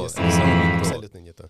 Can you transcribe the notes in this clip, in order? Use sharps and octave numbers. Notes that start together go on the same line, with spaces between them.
F2 G#2 E3